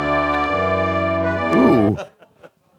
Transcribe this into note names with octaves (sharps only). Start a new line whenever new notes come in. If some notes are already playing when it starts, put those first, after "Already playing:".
Already playing: D2 D3 D5
F#2 E3
B4
E2 E3 D5